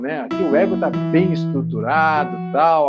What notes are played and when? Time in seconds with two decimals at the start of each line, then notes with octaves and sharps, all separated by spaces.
0.11 C4
0.31 F#3 E4
0.51 A#3
0.72 F#3
0.93 E3 E4
1.14 E3
1.34 E3
1.54 A#2
1.75 A#2
1.95 F#3
2.16 F3 F#4
2.36 F3